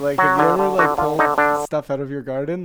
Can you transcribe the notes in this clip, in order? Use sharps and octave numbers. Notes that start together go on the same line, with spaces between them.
F#3 F#4
D3
D3
D3 F#4
D3 F4
D3 D#4
D3 D4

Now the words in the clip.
Like, have you ever like pulled stuff out of your garden?